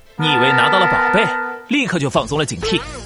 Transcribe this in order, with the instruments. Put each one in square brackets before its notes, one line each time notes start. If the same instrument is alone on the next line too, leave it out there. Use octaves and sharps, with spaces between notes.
[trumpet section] B3 A#4 A5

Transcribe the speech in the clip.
你以为拿到了宝贝，立刻就放松了警惕，